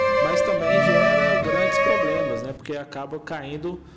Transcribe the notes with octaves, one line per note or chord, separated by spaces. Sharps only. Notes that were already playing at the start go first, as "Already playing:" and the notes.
Already playing: C5 D5
C#3 F3 A3 D5 E5
C#5 D#5